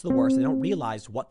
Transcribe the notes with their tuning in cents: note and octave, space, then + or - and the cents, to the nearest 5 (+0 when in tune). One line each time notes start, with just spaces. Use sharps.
C4 +20